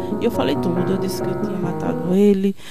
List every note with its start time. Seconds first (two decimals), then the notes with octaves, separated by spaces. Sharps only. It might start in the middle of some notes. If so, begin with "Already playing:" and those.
Already playing: F#2 B2 F3
0.11 G#3
0.34 F#2
0.55 B2
0.76 C#2
0.98 F#3
1.21 C#2
1.42 G#3
1.63 D#3
1.85 B3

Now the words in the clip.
E eu falei tudo. Eu disse que eu tinha matado ele.